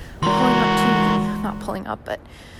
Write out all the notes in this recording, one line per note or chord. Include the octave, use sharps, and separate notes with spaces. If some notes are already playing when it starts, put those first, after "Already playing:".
E3 G#3 F#4 A#4 C6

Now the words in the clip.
pulling up to the not pulling up, but